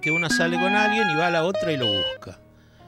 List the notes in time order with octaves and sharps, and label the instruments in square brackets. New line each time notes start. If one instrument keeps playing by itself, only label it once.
[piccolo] D7
[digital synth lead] B3 [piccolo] G#6
[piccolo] G#5
[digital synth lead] F6
D#5
[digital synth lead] C5 [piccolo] F#7